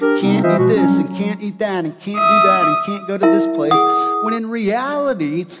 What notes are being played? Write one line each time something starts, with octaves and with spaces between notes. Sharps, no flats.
D4 G4 A#4
C3 G3 B3 C4 D#4
E3 F4 C5 D#5 E5
B2 F3 G#3 F#4
F#3 G3 C#4
F#3
E5 D#6
E4 A#4 E5
G#4 F#5 D#6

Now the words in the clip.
Can't eat this and can't eat that and can't do that and can't go to this place. When in reality,